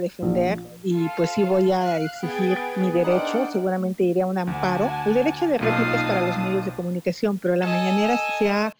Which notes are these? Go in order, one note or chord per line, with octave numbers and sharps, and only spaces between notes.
A#1
F4 A4 F5
F5 F#6
B3 G#4 G5 G#6 A6
D4 D#4 A#4 C5 D5 F#5 G5
D2 F#5 G#5 A5
B1 A#2 C4 D#4 F5 A5 D#6
A4 D#5 G#5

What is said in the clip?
defender y pues sí voy a exigir mi derecho. Seguramente iré a un amparo. El derecho de réplicas para los medios de comunicación, pero la mañanera se ha